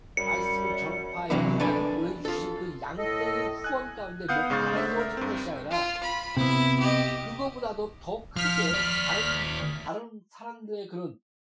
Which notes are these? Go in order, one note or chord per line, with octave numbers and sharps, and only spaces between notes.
F#2 G3 C#7
C3 E3 F#3 A#3 D4 E4
D4 A4 B4 G#5
F4 A4
A2 A4 D#5
G#5 F#6
B3 F5 F#5 D#6 G6
G#2 C#3 F5 C#6 A6
A3 D4 C5 E5
A#4
G2 C4
F4
B5
C3 B3 E4
G4 D#5
F3 F6 B6
D#2 D5